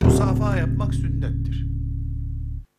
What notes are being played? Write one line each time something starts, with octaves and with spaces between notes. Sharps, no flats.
D1 C#3